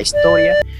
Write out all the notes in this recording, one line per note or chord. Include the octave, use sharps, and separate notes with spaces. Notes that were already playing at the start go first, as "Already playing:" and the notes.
D5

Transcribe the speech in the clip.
historia.